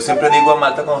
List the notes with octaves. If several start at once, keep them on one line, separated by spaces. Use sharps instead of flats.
F#5
D5
F#5
A5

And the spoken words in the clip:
sempre digo a malta quando